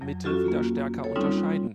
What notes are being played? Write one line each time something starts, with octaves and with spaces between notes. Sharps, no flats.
F2 F#3
C#4 F4 F#4 A4
A#3
A4 C#5
G3 C4 C#4 D#4 F4